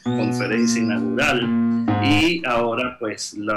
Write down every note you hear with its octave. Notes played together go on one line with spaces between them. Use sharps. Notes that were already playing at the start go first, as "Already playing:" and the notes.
B2
A#2
A#2
G#2